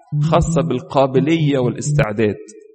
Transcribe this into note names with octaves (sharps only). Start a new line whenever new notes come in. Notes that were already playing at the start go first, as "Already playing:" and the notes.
D3
E3
D3
E3
E3
D3
C#3
D3